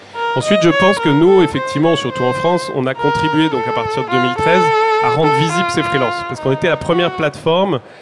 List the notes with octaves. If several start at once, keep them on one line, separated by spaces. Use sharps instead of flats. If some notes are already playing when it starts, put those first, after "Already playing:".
A#4
D#5
C#5
A#4
A4
C5
C#5
C5
A#4
A4
F4
A4
A4
F4
F4
D#4
F#4